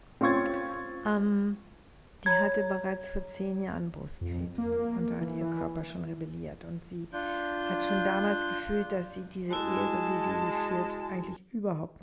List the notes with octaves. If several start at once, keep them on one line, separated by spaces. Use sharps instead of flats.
C4 C#4 F4 C#6 G#6 A6
C#5 A#5 B5 G#6
F2
A#3
E3
D4 F4 G6
G#3 E4 F#4 A5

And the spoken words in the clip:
ähm, die hatte bereits vor zehn Jahren Brustkrebs und da hat ihr Körper schon rebelliert und sie hat schon damals gefühlt, dass sie diese Ehe, so wie sie sie führt, eigentlich überhaupt